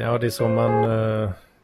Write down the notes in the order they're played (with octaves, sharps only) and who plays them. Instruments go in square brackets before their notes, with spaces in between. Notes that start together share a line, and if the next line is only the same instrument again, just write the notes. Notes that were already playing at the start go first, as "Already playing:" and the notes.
Already playing: [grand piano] C#5
C5
G#4